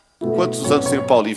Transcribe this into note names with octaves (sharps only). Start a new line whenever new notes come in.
B2 A3 E4
B2 F#3 C#4 C#5
C#5